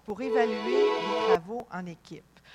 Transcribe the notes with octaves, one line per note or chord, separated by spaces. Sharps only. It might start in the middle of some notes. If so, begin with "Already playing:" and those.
A3 E4 A4 B4 F#5
F#4
G#4
A4